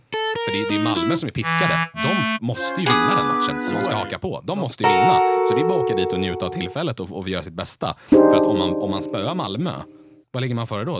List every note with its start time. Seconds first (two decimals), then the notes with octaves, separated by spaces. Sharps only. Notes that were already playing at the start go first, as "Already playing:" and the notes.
0.14 A4
0.36 A#4
0.70 D#4
0.97 E4
1.42 E3
1.96 A3
2.56 C#4 F4 C5
2.86 B3 D4 G#4 B4 B5 D6 D#6
3.61 F4
4.84 F#4 A4 A#4
8.12 D4 D#4 G4 G#4 C5